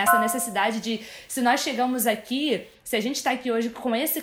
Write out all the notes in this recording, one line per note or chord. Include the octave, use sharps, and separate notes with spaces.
F5 C6 E6 F#6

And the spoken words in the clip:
Essa necessidade de, se nós chegamos aqui, se a gente está aqui hoje com esse